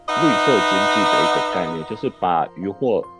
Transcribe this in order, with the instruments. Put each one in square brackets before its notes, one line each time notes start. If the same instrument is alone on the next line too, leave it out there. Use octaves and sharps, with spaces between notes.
[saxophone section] D#4 B4 D#5 E5 F#5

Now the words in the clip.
绿色经济的一个概念，就是把渔获。